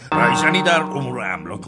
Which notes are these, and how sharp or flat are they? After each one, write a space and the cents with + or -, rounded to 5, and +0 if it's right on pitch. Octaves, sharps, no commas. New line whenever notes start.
D#3 -10 F#3 +15 A5 -20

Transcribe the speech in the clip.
رایزنی در امور املاک